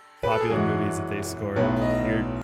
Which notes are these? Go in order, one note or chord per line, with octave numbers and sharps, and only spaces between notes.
B4
A4
G#4
F#2 E3 G#3 F#4
B1 A2 F#3 B3
D#5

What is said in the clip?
popular movies that they scored you're